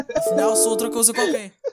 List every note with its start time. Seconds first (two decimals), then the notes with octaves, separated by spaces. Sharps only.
0.17 E5
0.26 A4
0.36 D4
0.46 A4
0.56 F4